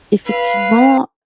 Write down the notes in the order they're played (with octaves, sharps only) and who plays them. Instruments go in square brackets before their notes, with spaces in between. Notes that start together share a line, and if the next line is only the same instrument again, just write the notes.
[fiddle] B4 F5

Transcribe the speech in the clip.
Effectivement,